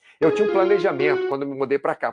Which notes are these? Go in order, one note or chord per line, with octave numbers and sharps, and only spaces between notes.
G#4
G#4
F4
F4
F#4